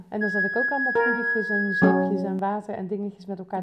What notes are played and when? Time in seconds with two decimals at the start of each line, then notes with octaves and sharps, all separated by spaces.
0.21 G#6
0.95 A#4
1.82 F#3 C#4